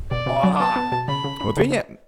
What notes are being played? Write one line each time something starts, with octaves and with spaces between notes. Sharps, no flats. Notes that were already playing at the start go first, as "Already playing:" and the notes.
B2 D5
B2
F#3
B2 A5
B3
B2
C#3 B5
C#3
C#3
C#3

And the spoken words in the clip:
Oh! Vot Viņa,